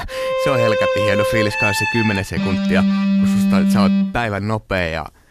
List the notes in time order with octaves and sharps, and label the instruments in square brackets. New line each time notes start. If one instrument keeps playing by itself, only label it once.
[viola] C5
A5
[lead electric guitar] G3 D5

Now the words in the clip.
se on helkatti hieno fiilis kanssa se 10 sekuntia, kun susta, sä oot päivän nopea ja,